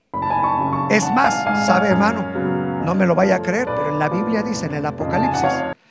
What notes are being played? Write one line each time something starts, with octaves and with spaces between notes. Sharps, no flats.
F#1 B5
A5
G#5 B5
A5 C#6
F#2 C#3
A5 C#6
G#1 F#5 A5
F5 G#5
G#2 G#3 F5 G#5
C#5 F5
F#2
C#3 F#3 B3
F2
F3 A3
B1 B4 D5
A2 F3 B3
F1
F2 C#3
A5
G#5
F#5
F2 C#5 F5